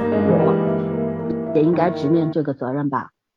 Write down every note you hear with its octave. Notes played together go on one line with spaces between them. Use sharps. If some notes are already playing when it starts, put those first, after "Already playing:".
Already playing: G2 G3 A#3 D#4
G2 G#3
E3
G3 A#3
E4
A#3
A#3
E4
D#3